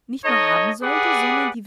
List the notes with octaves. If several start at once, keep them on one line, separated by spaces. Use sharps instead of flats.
D#4 A4 C#5 D#5
G4 G#4 B4 D5 F#5